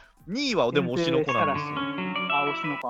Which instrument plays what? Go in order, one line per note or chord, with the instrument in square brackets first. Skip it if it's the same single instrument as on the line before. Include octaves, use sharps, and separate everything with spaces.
[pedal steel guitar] C#5
D3
C#4
F#3
D5
E5
E4
B4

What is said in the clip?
2位はでも推しの子なんですよ。あ、推しの子。